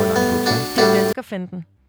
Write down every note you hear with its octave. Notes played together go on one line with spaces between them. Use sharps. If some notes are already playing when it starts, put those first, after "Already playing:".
Already playing: A2 G3
B3
D4 F#4
A2 G3 D4 F#4